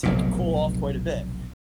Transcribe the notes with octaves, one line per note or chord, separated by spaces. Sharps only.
F1 B1 A#2